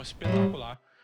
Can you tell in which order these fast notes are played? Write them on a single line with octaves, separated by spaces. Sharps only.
A2 F#3 G3